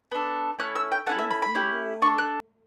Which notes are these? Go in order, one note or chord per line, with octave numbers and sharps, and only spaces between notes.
B3 D4 A4
A3 C#4 E4 F#6
E6
G5
A3 C#4 E4 F#5
E5
B5
B5
C#4 E4 G4
D4 A4 C#6
F#6